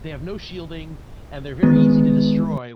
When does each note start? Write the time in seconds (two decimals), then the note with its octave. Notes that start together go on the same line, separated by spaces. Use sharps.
1.63 D#3 G#3 B3